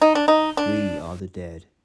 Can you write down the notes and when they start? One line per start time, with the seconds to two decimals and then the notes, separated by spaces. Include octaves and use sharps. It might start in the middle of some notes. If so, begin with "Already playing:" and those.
0.02 D#4
0.15 D4
0.28 D#4
0.57 D4